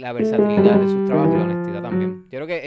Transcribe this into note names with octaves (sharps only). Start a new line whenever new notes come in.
A3
G#3
G3
G#3
G3
D#3
E3
F3
F#3